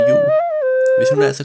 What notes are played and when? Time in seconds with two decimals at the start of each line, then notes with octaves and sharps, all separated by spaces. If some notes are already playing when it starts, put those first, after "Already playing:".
Already playing: D5
0.29 D#5
0.40 F5
0.51 D#5
0.62 C5
1.16 G#4